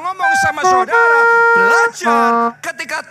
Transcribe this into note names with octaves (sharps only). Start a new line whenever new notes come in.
G5
F#4
A#4
A#3